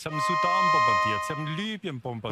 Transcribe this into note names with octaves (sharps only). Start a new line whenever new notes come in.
D#5 C6